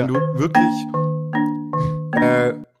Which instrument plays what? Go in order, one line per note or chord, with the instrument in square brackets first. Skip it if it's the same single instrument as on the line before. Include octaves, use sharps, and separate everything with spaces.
[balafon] D#3 C5
A#3 D4 G5
D#3
A#3 D4
D#3
A#3 D4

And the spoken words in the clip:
wenn du wirklich äh,